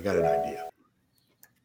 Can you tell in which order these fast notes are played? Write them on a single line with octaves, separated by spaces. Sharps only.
G#4 B4 D5 E5 F#5